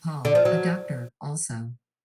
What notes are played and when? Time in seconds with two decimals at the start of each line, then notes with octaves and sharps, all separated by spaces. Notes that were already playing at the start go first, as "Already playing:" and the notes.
0.25 D3
0.35 F3
0.45 F#3